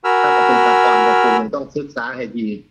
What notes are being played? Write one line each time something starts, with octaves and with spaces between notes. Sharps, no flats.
F#4 A#4 G#5 B5 E6 F6